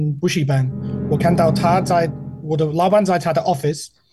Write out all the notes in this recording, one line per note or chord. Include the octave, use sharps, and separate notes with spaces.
F1 E2 D3 G3 G#3